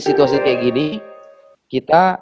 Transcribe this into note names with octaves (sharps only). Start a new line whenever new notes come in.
G4 A4
A#4 C5
C5 D5
C#5 D#5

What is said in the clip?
situasi kayak gini kita